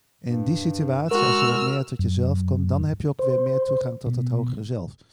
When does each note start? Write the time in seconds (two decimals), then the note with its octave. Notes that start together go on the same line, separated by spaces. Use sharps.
0.22 G2
1.11 G#3 F#4 A#4 E6 F6
1.99 F#2
3.19 C5
4.07 B2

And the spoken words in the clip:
In die situatie, als je meer tot jezelf komt, dan heb je ook weer meer toegang tot het hogere zelf.